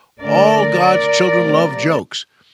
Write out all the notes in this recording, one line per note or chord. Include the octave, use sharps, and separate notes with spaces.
D3 A3 A#4 D5
C3 F3 A3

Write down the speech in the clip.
all God's children love jokes.